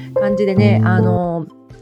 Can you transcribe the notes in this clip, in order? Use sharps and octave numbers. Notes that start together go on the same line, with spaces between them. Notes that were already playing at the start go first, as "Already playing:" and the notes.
Already playing: C3
C5
A2
A3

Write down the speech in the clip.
感じでね、あの